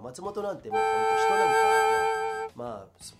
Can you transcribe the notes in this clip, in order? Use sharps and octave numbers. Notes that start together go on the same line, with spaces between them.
A4 G5 G6